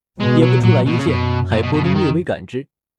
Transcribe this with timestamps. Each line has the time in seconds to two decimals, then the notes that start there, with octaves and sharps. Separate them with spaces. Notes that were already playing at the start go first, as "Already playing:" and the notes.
0.20 B2 G#3
0.43 F#3
0.64 A#2 F#3
0.86 B2
0.99 C#3
1.08 F#2 B2
1.52 A#2
1.63 B2
1.74 B2
1.84 C#3
1.95 D#3